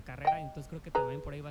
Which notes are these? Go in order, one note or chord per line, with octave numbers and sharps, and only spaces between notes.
D#5 G5
G#4 B4 A#5